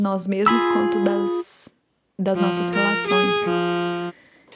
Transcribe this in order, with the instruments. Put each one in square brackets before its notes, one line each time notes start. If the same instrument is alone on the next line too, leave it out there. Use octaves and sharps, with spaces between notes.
[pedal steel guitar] F4 G#4 B5 E6
[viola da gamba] F3
A#4
G#4
F3